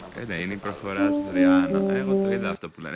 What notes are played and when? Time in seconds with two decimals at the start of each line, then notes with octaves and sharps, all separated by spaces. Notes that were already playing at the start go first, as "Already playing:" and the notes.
0.98 D4
1.34 C#4
1.71 G3
2.08 G3